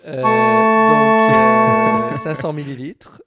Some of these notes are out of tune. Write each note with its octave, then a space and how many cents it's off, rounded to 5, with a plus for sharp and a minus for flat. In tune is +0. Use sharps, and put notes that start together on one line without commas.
A3 +10 A5 +0 C#6 +10